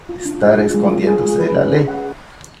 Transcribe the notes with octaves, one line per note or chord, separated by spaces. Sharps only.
F4
D4
G#4
F4
G#3
F4
G#4
G#3
B4
C#4
G#4
F#5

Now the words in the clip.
estar escondiéndose de la ley.